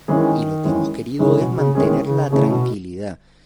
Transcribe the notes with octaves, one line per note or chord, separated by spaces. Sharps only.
D#3 E3 G#3 C#4 G#4
E3 G#3 C#4 G#4
C#3 E3 G#3 C#4 G#4
B2
C#3
D#3 E3 G#3 C#4 G#4
C#3
C#3 E3 A3 C#4 G#4
B2